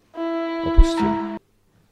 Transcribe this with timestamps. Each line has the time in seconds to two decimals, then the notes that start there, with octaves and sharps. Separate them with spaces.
0.16 E4
0.97 G#3 A#5